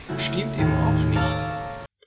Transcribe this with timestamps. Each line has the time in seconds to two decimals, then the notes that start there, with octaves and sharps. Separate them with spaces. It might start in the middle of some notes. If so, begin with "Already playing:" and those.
0.09 C#3 A3 E4 F#4
0.58 D#2 A2 G#4
1.15 C#5 F5 A5 A#5 D6 E6